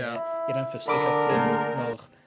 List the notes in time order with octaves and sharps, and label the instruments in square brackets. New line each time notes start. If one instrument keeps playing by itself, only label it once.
[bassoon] E4
[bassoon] D3 [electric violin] A#4 [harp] B5 D6 D#6
[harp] A3 A#3 G#4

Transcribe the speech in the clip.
Ja. i den første cutscenen når